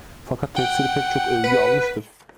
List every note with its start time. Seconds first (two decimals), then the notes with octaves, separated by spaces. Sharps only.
0.56 F#5 G5
1.44 B4